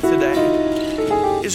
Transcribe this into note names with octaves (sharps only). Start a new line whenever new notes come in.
E4 F#4
D#4 F4
A4
G#4
G4